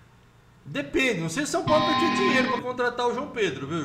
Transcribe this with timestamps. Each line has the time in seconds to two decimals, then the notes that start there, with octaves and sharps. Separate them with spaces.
1.68 G#3 B3 G5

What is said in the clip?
Depende, não sei se São Paulo vai ter dinheiro para contratar o João Pedro, viu,